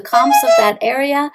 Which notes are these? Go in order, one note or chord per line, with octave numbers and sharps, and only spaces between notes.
F5
G#5
E5